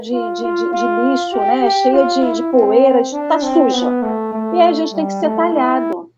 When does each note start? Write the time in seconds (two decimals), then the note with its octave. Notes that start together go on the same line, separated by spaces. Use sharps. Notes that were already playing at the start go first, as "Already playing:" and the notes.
0.13 F4
0.44 F4
0.73 F4
1.33 G4
1.63 G4
1.93 F4
2.23 E4
2.53 C4
3.13 D4
3.43 C4
3.73 B3
4.03 A3
4.33 A3
4.93 G3
5.23 A3
5.52 E4